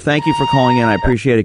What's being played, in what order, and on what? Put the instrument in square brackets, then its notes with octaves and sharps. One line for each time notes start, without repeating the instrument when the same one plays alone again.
[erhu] A#5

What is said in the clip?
Thank you for calling in. I appreciate it.